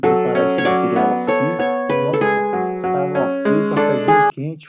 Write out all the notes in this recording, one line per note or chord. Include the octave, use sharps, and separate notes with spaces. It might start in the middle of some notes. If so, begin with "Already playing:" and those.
F#3 A4
C#4
C#5
F#3 D5
B3
A4 C#5
B3 C#5
C#3 B4
A4
G#3 G#4
F#3
F#3
C#4
G#3
D4 A4
G#4